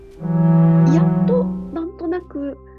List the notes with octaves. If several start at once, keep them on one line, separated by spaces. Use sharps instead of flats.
E3 F#3